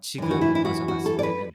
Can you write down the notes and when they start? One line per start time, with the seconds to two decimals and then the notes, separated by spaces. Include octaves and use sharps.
0.18 F#2 E3
0.31 F#4
0.41 E4
0.55 E4
0.65 F#4
0.88 F#4
1.06 A4
1.19 D5
1.23 B4